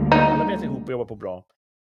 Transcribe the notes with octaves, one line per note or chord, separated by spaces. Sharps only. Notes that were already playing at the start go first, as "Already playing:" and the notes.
Already playing: D2 D3 G3 A#3
D#4